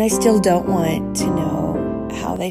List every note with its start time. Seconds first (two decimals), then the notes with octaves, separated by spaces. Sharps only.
0.10 G3 C4 G4
0.65 A#2 G3 D4
1.19 G2 D3 G3 C4 D#4
1.74 A2 A3 C4 G4 C5